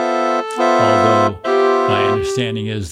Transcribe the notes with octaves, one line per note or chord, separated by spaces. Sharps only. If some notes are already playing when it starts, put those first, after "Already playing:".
Already playing: B3 F4 A4 C5 E5
B3 F4 C5 E5
B3 F4 G4 C5 E5
G4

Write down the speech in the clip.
Although my understanding is